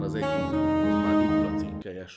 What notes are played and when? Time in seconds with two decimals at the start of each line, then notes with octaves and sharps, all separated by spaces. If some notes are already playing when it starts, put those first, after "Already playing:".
Already playing: D#2 F3
0.22 C#4
0.37 F1
0.53 D#4
0.83 G#3
1.28 D#2